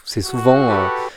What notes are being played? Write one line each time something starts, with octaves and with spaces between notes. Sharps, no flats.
F#4
G4 A4 B4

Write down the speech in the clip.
c'est souvent euh,